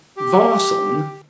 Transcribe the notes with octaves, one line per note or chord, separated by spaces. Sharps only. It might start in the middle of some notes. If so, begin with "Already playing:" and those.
G4